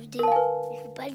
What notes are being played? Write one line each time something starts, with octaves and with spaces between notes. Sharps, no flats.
A#4 B4 F5 G#5 A5